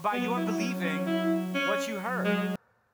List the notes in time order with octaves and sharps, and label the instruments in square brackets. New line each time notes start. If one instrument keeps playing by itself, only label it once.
[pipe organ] F#3 [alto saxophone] B3
[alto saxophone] E4
C#4
C#4
E4
C#4
[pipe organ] F#3
[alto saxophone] G#3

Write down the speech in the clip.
by your believing what you heard?